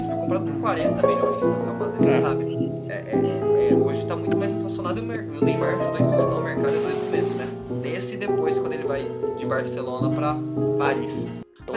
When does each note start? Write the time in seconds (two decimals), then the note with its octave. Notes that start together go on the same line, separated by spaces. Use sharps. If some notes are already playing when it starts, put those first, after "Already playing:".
Already playing: A2 E3 F#5
0.08 E5
0.27 A2 E3
0.79 D#5
0.84 A#2 F3 D5
1.03 C#5
1.23 C#5
1.42 A#2 F3 B4
1.61 A#4
1.80 A4
1.99 C3 E3 G#4
2.56 C3 E3
3.13 A2 E3 G4
3.42 G#4
3.70 A2 E3 G4
4.27 A2 F3 G4
4.84 A2 F3
5.42 C3 E3 A4
5.61 C5
5.80 D#5
5.99 C3 E3 D5
6.12 D5
6.19 C#5
6.37 A#4
6.56 A#2 F3 G#4
6.85 F#4
7.13 A#2 F3 G4
7.70 B2
8.27 B2 G4
8.46 G4
8.66 A#4
8.85 B2 A4
9.04 A#4
9.23 A4
9.42 B2
9.99 C3 D#3
10.56 C3 D#3 G#4
10.85 A#4
11.14 A#2 F3